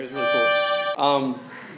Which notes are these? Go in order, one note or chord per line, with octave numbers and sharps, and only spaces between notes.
D5 G5